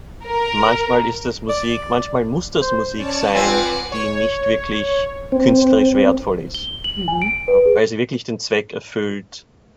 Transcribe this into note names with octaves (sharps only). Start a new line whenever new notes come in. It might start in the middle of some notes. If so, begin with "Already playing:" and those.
A#4
D5
C5
C#4 C#5 D5 A5
C4 F4 B4 F#5 G#5 D6
C#5
C4
G7
F#7
G#5
D7
B4
G#4